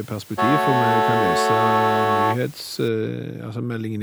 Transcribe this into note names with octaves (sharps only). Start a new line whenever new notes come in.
A3 F#4 A4 C#5